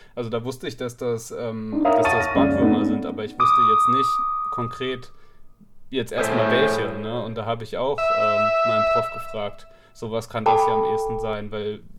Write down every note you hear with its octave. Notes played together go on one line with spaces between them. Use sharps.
D4 D#4
A#4 C#5 E5 F5 A#5 D#6
F#5 A5 C#6 A6 D#7
F6 A#6
C#2 F#2 C#4 D5
A3 B3 D4 D#4
D6 D#6
A2 G#4 C5 E5
E5
A4 G5 A5 B5 D6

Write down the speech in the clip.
Also da wusste ich, dass das, ähm, dass das Bandwürmer sind, aber ich wusste jetzt nicht konkret, jetzt erstmal welche, ne? Und da habe ich auch ähm, meinen Prof gefragt, sowas kann das ja am ehesten sein, weil